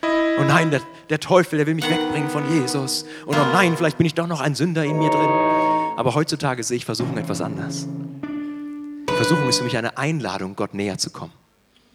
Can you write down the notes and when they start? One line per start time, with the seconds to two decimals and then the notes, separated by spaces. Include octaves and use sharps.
0.03 E4 D#5
1.82 D#3 B3 F#5
3.32 B2 A#3 B3 F4
4.87 A1 D#4 C#5 A#5
7.00 C#3 E3 C4
8.23 D4
9.08 F#1 A#2 D4 B4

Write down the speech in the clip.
Oh nein, der, der Teufel, der will mich wegbringen von Jesus. Und oh nein, vielleicht bin ich doch noch ein Sünder in mir drin. Aber heutzutage sehe ich Versuchung etwas anders. Versuchung ist für mich eine Einladung, Gott näher zu kommen.